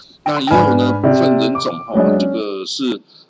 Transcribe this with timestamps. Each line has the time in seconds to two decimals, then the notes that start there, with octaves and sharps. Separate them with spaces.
0.51 G#2 D4 B4 G#5 F6
1.03 C3 D5
1.55 D6
1.94 F#3 G#3 D4
2.16 C#4